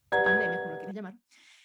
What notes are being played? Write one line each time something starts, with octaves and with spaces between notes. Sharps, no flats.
G4 B4 D5 F#5 A#5 G#6
G#6